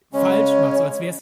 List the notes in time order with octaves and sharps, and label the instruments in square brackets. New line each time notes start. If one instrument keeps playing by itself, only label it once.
[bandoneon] C#3 G#3 C#4 [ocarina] C#5